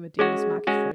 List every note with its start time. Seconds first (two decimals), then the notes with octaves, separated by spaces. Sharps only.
0.19 G#3 C#4 F#4 G#4
0.67 G#3 C#4 F#4